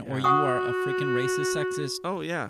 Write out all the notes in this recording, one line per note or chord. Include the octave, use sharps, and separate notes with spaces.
F#4 F#5 C#6 D#6